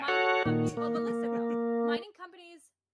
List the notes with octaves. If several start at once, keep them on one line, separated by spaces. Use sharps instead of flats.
F#4 A4 C#5 F#5
A#2 D#3
A#3